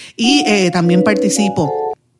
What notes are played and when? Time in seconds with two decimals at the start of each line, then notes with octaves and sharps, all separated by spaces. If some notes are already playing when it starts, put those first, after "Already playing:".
0.24 D4 D#4 F4 F#4 F#5
0.41 F5
0.82 C#4 D#4 B4 C#5
1.34 F#4 D5 F5 G#5
1.62 G#4 A4 C5 F#5 A5